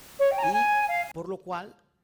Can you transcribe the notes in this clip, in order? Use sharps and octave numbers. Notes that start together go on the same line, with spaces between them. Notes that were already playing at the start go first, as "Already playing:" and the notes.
C#5
G5
A#5
G#5
G#5
F5